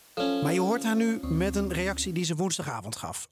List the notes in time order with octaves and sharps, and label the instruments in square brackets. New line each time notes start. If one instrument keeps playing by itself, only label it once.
[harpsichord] F3 C#4 [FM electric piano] A4
[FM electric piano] D2 C4